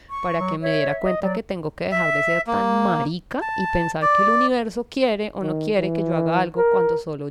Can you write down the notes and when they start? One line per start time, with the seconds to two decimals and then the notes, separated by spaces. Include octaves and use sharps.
0.10 C#6
0.38 F#3
0.62 C#5 E5
1.05 D#5
1.22 F#3 D5
1.92 E5
2.47 A#3
3.41 A5
4.02 D5
5.42 D#3
5.79 E3
6.57 A#4